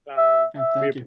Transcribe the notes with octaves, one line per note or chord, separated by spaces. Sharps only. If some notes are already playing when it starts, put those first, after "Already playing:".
E5
E5